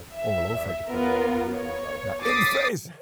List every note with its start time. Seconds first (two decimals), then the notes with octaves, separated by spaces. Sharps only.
0.15 E5
0.89 B3 F4 A#4
1.54 C#5
2.23 D6 D#6 A6 B6 C7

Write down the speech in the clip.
Ja, Ongelooflijk. ik heb er eh, goede commentaar op Ja, in the face!